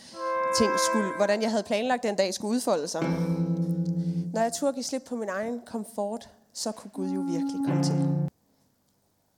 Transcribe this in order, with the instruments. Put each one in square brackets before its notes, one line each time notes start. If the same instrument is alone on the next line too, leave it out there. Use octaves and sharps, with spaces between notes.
[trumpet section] E4 C5
[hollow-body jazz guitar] F2 E3
[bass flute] C#4
[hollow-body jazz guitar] D3 F3